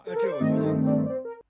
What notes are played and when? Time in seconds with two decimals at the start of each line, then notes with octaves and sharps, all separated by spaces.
0.07 A4
0.16 A#4
0.23 C5
0.32 D5
0.40 G2 D#3 A3 C4 D#4 D#5
0.63 D#4 D#5
0.86 D4 D5
1.06 D5
1.09 C4 C5
1.25 A#4